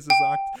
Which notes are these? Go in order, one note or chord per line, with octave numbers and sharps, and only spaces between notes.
G5